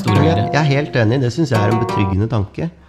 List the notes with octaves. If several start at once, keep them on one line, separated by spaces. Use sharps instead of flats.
F#3
B2 F3
A#2 F#3
F#3
G3